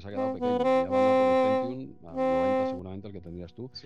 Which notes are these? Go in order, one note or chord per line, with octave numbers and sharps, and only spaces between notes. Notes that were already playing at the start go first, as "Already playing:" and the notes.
C4
B3
B3
C4
C4
C4